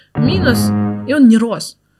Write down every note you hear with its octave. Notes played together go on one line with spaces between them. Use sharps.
D3
G#2
F#2
B2
G#2